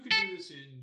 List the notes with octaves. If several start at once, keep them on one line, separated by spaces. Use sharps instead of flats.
A4